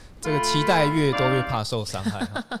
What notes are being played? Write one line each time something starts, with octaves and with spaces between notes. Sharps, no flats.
A3 F4 B5
C4 D4 D#4 D5 F5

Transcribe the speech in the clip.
这这个期待越多越怕受伤害哈。